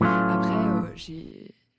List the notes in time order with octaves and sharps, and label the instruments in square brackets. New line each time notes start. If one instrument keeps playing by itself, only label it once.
[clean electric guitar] A2 E3 F#3 A3 C#4 F4